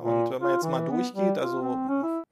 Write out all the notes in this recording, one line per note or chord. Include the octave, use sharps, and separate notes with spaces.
A#2
F4
E3
B3
G3
F4
C4
C#4
E4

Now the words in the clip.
Und wenn man jetzt mal durchgeht, also